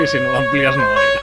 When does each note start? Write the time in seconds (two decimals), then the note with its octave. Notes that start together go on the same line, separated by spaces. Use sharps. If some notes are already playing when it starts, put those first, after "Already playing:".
Already playing: C#5
0.78 C5
0.96 C#5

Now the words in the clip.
y si no lo amplías no hay.